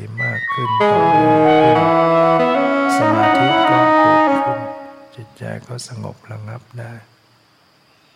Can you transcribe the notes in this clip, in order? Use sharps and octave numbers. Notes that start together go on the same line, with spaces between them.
B6
A#6
C#6
B5
G#3 G#5
E3
D#3
F#5
G#5
E3 F#5
E5
F#5
B3 E5
C#4 F#5
E5
F#5
D#4
E4 F#5
D#4
C#4
E4
D#4
G#5
C#4